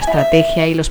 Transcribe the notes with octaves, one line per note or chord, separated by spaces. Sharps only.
G#5
E4
D#4
E5